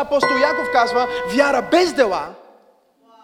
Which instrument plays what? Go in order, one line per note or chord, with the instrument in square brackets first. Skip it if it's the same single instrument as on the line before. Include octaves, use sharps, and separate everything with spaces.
[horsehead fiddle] B4 [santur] C6 [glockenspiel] F#6 B6